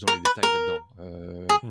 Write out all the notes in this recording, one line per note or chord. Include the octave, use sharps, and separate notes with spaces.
A#4
B4
A#4
G#4